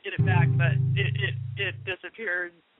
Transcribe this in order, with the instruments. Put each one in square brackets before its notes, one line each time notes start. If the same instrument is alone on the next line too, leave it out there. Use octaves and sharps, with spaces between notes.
[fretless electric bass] G#2 C3 D#3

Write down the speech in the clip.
get it back, but it it it disappeared